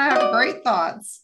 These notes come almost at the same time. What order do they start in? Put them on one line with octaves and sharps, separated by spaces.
F#4 D#5 D5